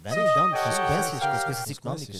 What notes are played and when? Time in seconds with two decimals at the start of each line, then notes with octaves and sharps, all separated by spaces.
0.12 D#5
0.53 G4 A4 C#5 F#5 G5
1.20 G4 A#4 F5 G5